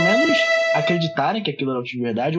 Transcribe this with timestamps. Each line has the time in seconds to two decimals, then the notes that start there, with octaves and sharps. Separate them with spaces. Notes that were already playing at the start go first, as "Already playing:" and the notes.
Already playing: E5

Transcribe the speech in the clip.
menos, acreditarem que aquilo era de verdade.